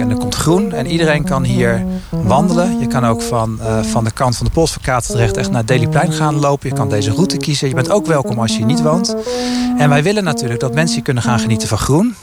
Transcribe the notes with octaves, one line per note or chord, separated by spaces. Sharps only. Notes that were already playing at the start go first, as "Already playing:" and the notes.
Already playing: B3
A3
A#3
A#3
F3
F3
E3
F#3
F3
G3
F3
F#3
E3
F#3
G#3
A#3
A#3
A3
G#3
G3
D#3
C#3
E3
D#3
G#3
A3
A3
A3
B3
A#3
A#3
A3
B3
A#3
A#3
A3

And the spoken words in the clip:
En er komt groen en iedereen kan hier wandelen. Je kan ook van, uh, van de kant van de Polsverkaten echt naar Delyplein gaan lopen. Je kan deze route kiezen. Je bent ook welkom als je hier niet woont. En wij willen natuurlijk dat mensen hier kunnen gaan genieten van groen.